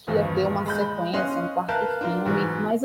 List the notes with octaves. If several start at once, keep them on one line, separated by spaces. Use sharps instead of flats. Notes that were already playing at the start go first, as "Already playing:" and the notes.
D#1 G#1 E2 G2
G#3 B5 G6
C#4 D#5 F5 C6 F#6
A#4 B4 F5 A5 F#6 G6
D4 F4 A#4
G#2 B2 E3 F#3